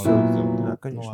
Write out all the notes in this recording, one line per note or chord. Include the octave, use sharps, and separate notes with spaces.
A#2 F#3 B3 E4